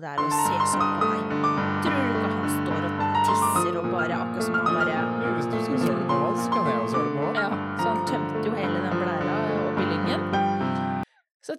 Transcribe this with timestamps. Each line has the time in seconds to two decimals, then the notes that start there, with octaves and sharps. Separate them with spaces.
0.17 D3 C6
0.31 A5
0.38 A#5
0.45 G2
0.60 C6
0.73 G2
0.80 D#6
1.01 A3 D#6
1.30 D3
1.44 D6
1.58 G2
1.86 G2
2.15 A3
2.43 D3
2.71 G2
2.99 G2 A5
3.15 A#5
3.28 A3 C6
3.42 D6
3.55 F3 D#6
3.84 A#2
3.99 F6
4.12 A#2
4.40 A3
4.54 F6
4.66 F3 D#6
4.80 F6
4.97 A#2
5.25 A#2
5.53 A3
5.81 F3
6.09 A#2 C6
6.38 A#2
6.52 C6
6.66 A3
6.94 D3 D6
7.22 A3
7.37 F6
7.51 G2
7.79 F3 A#5
8.07 D3
8.35 A3
8.63 G2
8.91 F3
9.21 D3
9.49 A3
9.77 G2
10.04 F3
10.33 G3 G5
10.60 C3